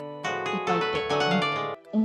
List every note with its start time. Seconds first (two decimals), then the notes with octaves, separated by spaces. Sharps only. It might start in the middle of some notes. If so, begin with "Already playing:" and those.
Already playing: D3
0.24 A2 F3 G#3 F#4
0.46 G#4
0.67 A2 F#3 A3 A4
0.81 B4
0.95 C#5
1.10 D3 F#3 A3 G#5
1.20 F#5
1.31 F5
1.42 D5
1.52 A2 G#3